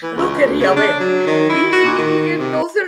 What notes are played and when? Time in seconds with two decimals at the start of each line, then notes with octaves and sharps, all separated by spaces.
0.03 E3
0.16 C#2
0.45 D2
0.60 C#3
0.76 D4
1.00 F#3
1.27 D#3
1.49 E4
1.72 F#4
1.84 A#2
1.98 D#3
2.39 C3